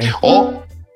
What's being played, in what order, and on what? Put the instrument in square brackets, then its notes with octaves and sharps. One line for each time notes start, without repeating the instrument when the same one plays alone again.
[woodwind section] B3 C#4